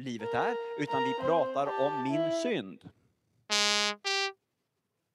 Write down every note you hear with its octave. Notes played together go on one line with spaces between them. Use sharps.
A#4
A#4 A#5
C4 C5
G4 A5
E4
G#3
G4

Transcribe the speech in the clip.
livet är, utan vi pratar om min synd.